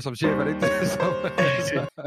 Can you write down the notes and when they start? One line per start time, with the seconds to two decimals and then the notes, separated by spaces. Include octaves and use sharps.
0.24 D#2 D#3 G3 C5
0.62 C#5
1.00 C5
1.38 C#5